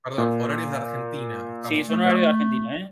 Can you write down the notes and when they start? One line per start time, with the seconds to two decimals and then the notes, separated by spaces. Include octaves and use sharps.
0.18 A#2
1.87 A3